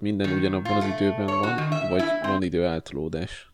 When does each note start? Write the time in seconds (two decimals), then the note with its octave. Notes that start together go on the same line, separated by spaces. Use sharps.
0.24 D#3
0.65 F4
0.81 A3
1.28 C#5
1.43 F#4
1.58 D#3
1.72 E5
1.99 E4
2.24 C4